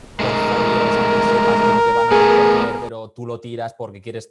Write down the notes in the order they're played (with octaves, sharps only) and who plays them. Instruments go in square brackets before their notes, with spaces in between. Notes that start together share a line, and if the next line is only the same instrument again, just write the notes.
[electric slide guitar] G#3 A3 D#4 [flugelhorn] A#4
[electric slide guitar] A3 B3 [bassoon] G#4